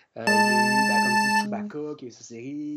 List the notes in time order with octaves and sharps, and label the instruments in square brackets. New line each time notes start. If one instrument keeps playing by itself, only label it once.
[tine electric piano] G#3 [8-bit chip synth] A5